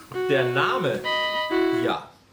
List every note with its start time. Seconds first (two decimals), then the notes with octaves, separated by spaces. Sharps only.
0.14 F#4
1.05 D#5 B5
1.50 E4 F#4